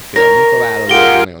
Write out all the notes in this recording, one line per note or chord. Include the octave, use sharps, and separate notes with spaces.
A#4 C#5 A#6
F4 G4 G#4 A#4 F#5 D7 G7